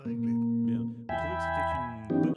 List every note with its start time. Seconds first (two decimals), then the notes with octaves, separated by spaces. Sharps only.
0.05 A#2 A#3
1.09 E2 E5 G5 G#5 B5
2.10 E3 F3 B3 C#4 D#4 G4